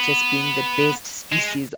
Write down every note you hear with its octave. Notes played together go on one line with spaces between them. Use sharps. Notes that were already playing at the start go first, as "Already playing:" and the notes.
Already playing: B3
G#3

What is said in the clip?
just being the best species,